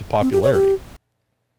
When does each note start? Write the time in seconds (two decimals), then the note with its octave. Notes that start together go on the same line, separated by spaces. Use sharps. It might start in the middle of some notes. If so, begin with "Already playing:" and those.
0.22 C4
0.32 G4
0.43 C#5
0.53 G4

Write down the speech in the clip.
of popularity.